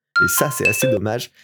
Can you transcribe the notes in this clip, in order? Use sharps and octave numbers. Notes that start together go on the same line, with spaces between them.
F6
C6
E7
C5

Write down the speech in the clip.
Et ça, c'est assez dommage,